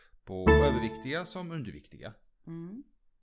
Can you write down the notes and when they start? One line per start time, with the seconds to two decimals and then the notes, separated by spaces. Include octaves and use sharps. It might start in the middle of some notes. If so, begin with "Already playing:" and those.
0.46 D2 A3 E4 A4 A5 A6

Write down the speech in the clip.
på överviktiga som underviktiga. Mm.